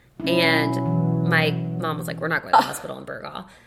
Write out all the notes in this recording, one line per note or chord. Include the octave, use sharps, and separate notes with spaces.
B2 F#3 C#4 E4
E3